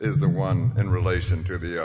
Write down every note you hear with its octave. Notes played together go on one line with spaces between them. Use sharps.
C#3
D3
E3
C#3
A2
B2
A2
G2
F#2
E2
F#2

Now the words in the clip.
is the one in relation to the